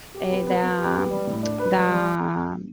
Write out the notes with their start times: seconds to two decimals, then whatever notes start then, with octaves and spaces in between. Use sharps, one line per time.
0.14 G4
0.31 B3
0.47 B3
0.62 B3
0.78 G4
0.95 B3
1.11 G3
1.27 A2
1.43 D4
1.59 B4
1.76 G3
1.92 G3